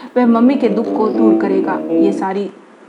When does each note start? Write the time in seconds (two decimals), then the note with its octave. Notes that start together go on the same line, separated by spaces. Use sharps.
0.23 G1
0.46 D2
0.65 G#2
0.85 G2
0.98 B2
1.14 A2
1.41 F#1
1.63 D#2
1.89 E3
2.05 A#1